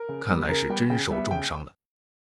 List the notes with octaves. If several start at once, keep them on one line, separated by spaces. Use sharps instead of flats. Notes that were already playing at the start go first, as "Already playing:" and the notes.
Already playing: A#4
C#3
G3 B3
C#3 A#4
G3 B3 G5
C#3 G5
G3 B3 E5
C#3 G5